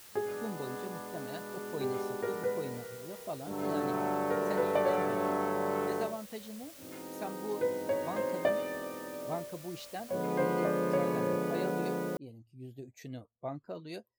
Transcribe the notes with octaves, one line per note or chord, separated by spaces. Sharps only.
B2 G#3 B3 D4 G#4
G4
A#4
B4
G2 D3 F#3 A3
A#4
B4
D5
C#5
E2 B2 G#3 C4 D#4
B4
C#5
C5
D5
D3 F3 G#3 B3 C#5
C5
D5
C#5